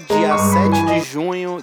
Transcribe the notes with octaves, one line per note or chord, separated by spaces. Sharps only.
G#3 A#5
C#6
G2
B5
E3
G#5
D#5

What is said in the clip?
dia 7 de junho